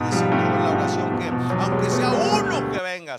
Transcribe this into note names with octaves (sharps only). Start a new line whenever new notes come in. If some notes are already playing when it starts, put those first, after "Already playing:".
Already playing: G#2 B2
F3 G3
G#2 G3 A3
F3
G#2
F3
E2
B2
E2 F#3
G3
B2 F#3 G#3
E2 A3 B3
B2 G#3 A#3
D2 G3 A3
D2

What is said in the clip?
designado en la oración, que aunque sea uno que venga,